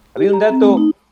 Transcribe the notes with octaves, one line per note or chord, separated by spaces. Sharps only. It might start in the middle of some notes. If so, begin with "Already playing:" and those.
G4
A#5
C4
A3
D#4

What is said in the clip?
Había un dato